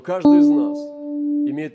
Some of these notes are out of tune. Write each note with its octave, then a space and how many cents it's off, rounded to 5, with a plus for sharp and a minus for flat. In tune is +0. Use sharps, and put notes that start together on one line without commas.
D4 -5